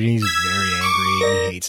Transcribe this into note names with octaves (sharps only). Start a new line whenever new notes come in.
E6 G#6 B6
C#6 D6
A#4 D5 A#6